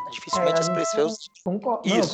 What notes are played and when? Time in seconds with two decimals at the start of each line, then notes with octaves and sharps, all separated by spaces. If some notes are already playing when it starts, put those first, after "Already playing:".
Already playing: B5
0.32 E5 C6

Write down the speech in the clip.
Dificilmente é, as pessoas. Concordo, Isso.